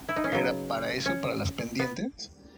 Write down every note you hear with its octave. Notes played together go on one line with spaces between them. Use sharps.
E4
D#4
C#4
C#3 F#3 B3
C#4
B3